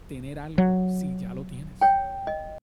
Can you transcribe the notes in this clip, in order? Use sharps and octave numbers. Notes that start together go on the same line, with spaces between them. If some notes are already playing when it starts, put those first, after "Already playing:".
F#3
C#5 G5
D#5